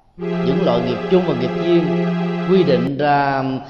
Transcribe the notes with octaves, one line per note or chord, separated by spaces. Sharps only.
F3 G4 G#4 E5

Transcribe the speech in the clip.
những loại nghiệp chung và nghiệp duyên quy định ra